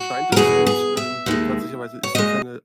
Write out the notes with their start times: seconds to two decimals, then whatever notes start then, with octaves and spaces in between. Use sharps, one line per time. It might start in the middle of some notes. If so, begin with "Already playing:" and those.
Already playing: F#4
0.32 A#4
0.36 E2 B2 F#3 G#4
0.67 G#4
0.97 E5
1.26 D#2 D#3 G#3
2.03 C#5
2.15 A#2 G#3 D#5